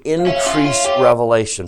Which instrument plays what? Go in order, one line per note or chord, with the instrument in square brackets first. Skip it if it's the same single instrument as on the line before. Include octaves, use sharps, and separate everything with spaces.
[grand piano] F5
[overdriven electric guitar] C#4 [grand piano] E5
[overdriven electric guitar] F4 [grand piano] E5
[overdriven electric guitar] F4 [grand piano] C#5
[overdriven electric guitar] G4 [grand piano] C#5